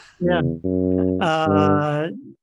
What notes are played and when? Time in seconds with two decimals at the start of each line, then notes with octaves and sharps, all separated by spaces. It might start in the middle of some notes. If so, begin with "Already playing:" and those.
0.23 E2
0.64 F#2
1.46 G2